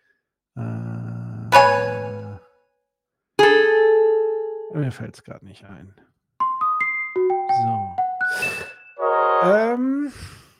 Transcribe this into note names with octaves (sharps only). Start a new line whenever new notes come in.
B3 B4 C#5 G#5
G#4 A4
C6
D#6
C7
F#4
G5
G5
F#5
F#6
E7
F#4 G#4 A#4 C5 C#5 D#5